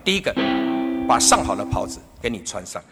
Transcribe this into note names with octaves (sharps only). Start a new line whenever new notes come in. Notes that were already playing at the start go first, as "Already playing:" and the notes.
C4 E4 G4 B4 C#5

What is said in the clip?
第一个，把上好的袍子给你穿上。